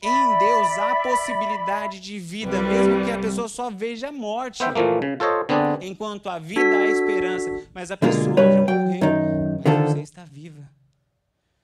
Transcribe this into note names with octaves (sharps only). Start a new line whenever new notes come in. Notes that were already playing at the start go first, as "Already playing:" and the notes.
D5 E5 B5
C2 G3 B4
B3 C5 E5 G5
A#2 E3 F3 A3 A#3
C#3
F4 A4 C5 C#5 D#5
D3 B3 C4 D4 G#4 D5
D4 F#4 A4 B6
B2 D3 G#3 A#3 F4
C2 G2 G3 B4 C#5
F#3 G5
F#2 D#3 D#4
D3 D#3 F3 A4